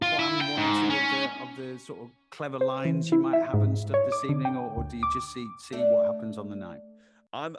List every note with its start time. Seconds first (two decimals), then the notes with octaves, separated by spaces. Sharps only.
0.02 F4
0.19 E4
0.41 G5
0.57 G#2
0.90 C#4
2.61 C5
2.85 E3
3.12 E4
3.33 E5
3.54 G#2
3.94 C#5
4.12 D6
4.29 D3
4.45 G5
4.77 D2
5.03 D6
5.73 A3 D4